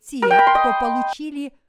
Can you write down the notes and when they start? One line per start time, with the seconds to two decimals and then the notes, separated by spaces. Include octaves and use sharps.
0.22 A#4
0.31 G5
0.39 B5
0.47 C6
0.55 D#5